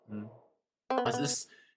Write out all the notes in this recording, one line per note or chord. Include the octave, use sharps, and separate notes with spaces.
C4
B3
A#3
B3